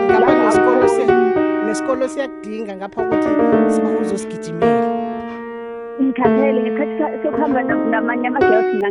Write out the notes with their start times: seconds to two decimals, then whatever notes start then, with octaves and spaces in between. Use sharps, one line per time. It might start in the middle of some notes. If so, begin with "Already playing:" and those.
Already playing: A#3 G4
0.09 F#4
0.28 D#4
0.54 F#4
0.82 G4
1.08 F#4
1.36 D#4
2.99 F#4
3.12 D#4
3.26 D4
3.39 A#3
3.52 A3
4.62 A#3
6.25 A3
7.33 A#3
7.51 C4
7.69 D#4
8.41 F#4